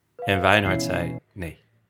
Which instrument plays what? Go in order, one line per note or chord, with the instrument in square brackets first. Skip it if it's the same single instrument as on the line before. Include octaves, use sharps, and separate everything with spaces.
[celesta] B4 F5
[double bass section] B2 [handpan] E3 C#4 E4 [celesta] C7